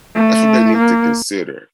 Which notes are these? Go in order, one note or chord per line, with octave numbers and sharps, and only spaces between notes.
A3
A#3